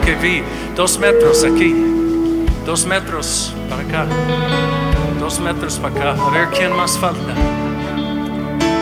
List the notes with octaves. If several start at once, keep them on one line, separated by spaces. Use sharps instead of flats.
A#4
E4
D#3
G#4
B5
E5
C#5
C6